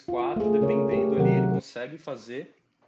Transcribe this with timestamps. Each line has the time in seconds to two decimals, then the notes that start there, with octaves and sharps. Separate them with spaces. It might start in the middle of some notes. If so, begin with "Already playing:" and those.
0.08 F4
0.36 A3 G#4
0.61 C#3 A3 C#4 A#4 C#5
0.91 A3 G4
1.18 C3 D#3 F#3 A#4 F#5